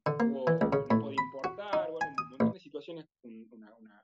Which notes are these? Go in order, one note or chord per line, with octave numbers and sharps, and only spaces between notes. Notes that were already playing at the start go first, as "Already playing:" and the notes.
D3
A#3
E3
C#2
C#3
A2
B5
F#4
D#4
G#5
D#6
A1